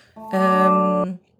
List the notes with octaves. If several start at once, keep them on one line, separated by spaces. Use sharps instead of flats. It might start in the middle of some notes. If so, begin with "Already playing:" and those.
A3
D5
D3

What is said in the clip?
Um,